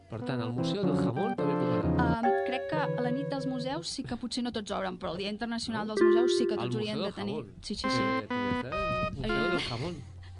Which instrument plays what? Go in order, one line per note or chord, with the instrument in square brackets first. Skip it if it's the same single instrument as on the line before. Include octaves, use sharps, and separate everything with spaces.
[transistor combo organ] B3
E3 C4
D3 F3 F#3 C#4
G3 G5
F3 D4 A4 C5
E2 C#3 F3 D#4
[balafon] G4 G5 [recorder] C#5 [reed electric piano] F5 G#6 A6
[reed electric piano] D3 E3 B4
[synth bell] F4 G4
[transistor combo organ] C4
B3
D#5
F4